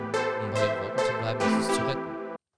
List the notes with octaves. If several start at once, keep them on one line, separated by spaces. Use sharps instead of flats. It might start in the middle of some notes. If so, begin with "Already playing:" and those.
Already playing: A2 E3 B3 G4 B4
A4 C5
C5 E5
A4 C5
E3 A3 C4 G4 B4
E4 G4